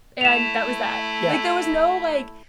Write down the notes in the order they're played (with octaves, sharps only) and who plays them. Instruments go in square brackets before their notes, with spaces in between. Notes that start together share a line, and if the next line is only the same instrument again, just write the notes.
[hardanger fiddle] A3 E4 [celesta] E7 F7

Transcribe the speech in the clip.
and that was that. Yeah. Like there was no like